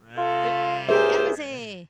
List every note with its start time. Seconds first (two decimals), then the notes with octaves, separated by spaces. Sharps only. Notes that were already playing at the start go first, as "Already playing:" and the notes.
0.18 F4 A4
0.89 C#2 G4 G#4 A#4 C5 E5